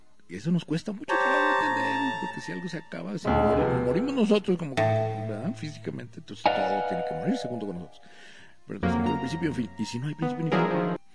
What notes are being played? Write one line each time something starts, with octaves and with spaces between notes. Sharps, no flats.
G4 C5 C#5 A5 A#5
A2
D#1 D2 G#3
C3 F3 B3
A2
B4 D5 D#5 F5 F#5 G#5
F2 F#3 A#3
A#5
B3
F3 F#3 D4 E4 G#4 A#4
D#3 F3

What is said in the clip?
Y eso nos cuesta mucho trabajo entender, porque si algo se acaba, si nos, mori- nos morimos nosotros como físicamente, entonces todo tiene que morirse junto con nosotros. Pero entonces tiene que haber un principio y un fin. Y si no hay principio ni fin,